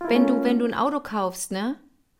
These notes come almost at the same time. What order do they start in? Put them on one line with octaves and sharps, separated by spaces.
F4 E4 A#4 A3 C#4